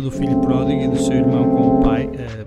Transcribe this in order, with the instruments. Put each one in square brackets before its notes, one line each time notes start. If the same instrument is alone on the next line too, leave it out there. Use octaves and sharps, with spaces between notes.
[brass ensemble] C#3 F#3 G#3 A3 C4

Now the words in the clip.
do filho pródigo e do seu irmão com o pai. Uh,